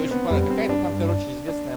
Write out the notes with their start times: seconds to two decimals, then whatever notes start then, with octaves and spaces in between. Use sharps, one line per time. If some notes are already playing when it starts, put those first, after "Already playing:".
Already playing: C4 D4
0.11 B3
0.30 F2 G3
0.50 C4
0.69 G2 D4
1.09 D4
1.48 D4